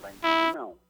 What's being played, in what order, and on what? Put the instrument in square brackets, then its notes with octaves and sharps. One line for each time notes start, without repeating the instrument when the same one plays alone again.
[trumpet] E4